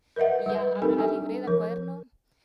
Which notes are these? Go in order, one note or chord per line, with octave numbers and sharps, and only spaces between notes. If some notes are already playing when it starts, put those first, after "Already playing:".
A#4 B4 D#5 E5 F#5
G3 B4
C4 D#4 G4 A4 A#4 G#5
G3 D4 A4
F3 A#4